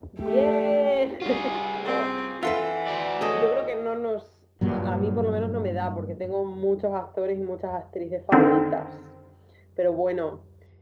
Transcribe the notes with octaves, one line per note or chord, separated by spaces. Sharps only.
A3 G4
G3 F4 F#4 G#4
C4
E3 F4 A4 B4 E5 F#5 C6
F#4 D5
G#4 A4 C#5 D#5 G5
G2 A#2 F#3
D3 D#3 C4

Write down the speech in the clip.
¡Bien! Vamos. Yo creo que no nos, a mí por lo menos no me da, porque tengo muchos actores y muchas actrices favoritas. Pero bueno,